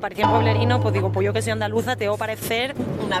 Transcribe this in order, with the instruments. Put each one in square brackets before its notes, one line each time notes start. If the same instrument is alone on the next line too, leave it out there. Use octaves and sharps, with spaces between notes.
[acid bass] G#2 [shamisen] D4 A5 B5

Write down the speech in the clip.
parecían pueblerinos, pues digo, pues yo que soy andaluza, te voy a parecer una